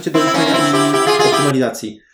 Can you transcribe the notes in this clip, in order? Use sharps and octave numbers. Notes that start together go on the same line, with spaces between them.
C4 E4
E4
A#3 C#4
C#4
C4 E4
E4 G4
E4 G4
F4 G#4
F4 G#4
E4 G4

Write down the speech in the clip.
cię do liczenia i optymalizacji.